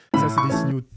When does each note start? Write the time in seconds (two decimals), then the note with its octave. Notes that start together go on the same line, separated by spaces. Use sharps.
0.14 A2 B5
0.38 C#6
0.50 E3 A3 C#4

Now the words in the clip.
Ça, c'est des signaux